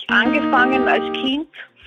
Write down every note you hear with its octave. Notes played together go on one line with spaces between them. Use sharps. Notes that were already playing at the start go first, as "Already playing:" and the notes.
A#3
D#4
D#4
G4
G4